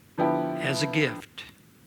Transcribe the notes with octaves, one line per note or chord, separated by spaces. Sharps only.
D3 F3 B3 E4 G4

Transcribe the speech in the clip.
as a gift